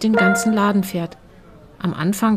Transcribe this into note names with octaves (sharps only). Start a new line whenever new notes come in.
A#4 F5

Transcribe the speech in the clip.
den ganzen Laden fährt. Am Anfang